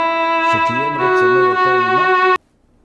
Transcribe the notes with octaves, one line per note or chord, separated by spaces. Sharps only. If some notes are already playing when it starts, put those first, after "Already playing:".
Already playing: E4
F#4
F#4